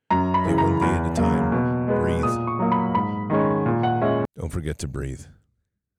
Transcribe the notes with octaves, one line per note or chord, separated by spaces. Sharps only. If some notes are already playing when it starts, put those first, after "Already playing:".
F#2 A#5
B5
C#3 E3
A#5
E2 B5
C#3 F#3 A#3
B2
G#3 B3
A#2 D#6
C#6
F#3 A#3
B5
G#2 B5
D#3 G#3 C#4
A#2
F#5
G#3 C#4 E5